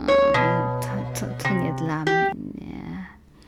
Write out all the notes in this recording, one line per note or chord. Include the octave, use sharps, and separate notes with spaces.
C#5
B2
C3
G4